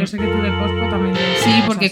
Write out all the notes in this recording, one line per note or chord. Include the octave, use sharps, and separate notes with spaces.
F2 F#3 F4 A4 A#4
G3 C5
A2 E4 C#5 G#5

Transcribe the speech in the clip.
yo sé que tú de Pospo también tienes. Sí, porque cosas.